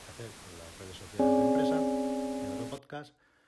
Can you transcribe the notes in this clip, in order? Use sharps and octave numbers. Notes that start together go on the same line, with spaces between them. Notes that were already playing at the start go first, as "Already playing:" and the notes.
C4 C#4 G#4 C#5 D5 G#5